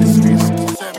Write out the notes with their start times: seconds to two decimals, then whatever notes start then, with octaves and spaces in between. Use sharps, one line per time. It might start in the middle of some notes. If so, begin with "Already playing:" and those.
Already playing: G#2 E3 A3
0.20 E4